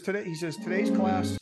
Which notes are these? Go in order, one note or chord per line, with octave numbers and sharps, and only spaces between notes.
A#5
G3 A3 C#4 G4 G#4 C5
G2 G6 C#7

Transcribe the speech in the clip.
today he says today's class